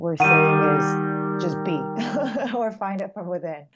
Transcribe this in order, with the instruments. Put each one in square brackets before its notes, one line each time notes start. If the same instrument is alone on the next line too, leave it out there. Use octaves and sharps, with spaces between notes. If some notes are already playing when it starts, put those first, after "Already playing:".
[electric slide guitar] D#3 G3 [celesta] F#5 D#7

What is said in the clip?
we're saying is just be or find it from within.